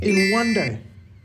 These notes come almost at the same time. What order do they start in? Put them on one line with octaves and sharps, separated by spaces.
D7 E7 A6 C7 B6